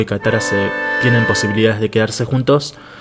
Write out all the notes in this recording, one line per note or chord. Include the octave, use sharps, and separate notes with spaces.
B3 D4 A4 C5 A5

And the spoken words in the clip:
y Katara se tienen posibilidades de quedarse juntos